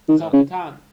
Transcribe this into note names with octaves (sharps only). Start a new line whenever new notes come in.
D#3
C#3